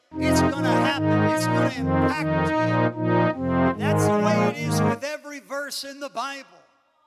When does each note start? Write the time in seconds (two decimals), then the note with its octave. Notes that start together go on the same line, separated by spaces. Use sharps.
0.13 F2 C3 F3 D#4
0.53 A#2 F3 D#4
0.93 G#2 D#3 D#4
1.34 A#2 F3
1.74 F2 D#3 C4
2.15 F2 D#3 D#4
2.54 A#2 F3
2.94 A#2 F3 D#4
3.34 F2 C3 F3 C4
3.75 G#2 D#3 G#3
4.15 A#2 F3
4.56 G#2 D#3 A#3